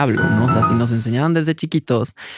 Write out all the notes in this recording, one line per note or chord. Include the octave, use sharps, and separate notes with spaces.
F#2 E3 F#6
F#2 E3 E6
D#6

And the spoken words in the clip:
hablo, ¿no? O sea, si nos enseñaron desde chiquitos